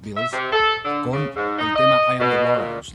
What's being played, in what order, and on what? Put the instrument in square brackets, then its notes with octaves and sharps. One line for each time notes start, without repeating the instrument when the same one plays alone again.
[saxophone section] E5
C3
A4
D3
C#3
G#2
D#4
D#5
B2
A#2